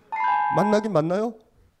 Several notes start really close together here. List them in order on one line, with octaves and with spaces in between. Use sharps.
A5 C7 B5 G6 G#5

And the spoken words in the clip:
만나긴 만나요?